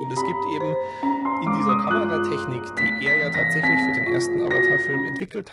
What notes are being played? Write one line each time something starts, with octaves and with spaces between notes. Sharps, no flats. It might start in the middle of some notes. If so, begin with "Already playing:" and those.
Already playing: C4 A#5
G4 B5
C5
C#4 A#5
C6
G#3 D6
D#6
F4 F#6
G#4
A3 B6
B6
E3
A#6
C4 B6
F4
F#4 A#6
C#4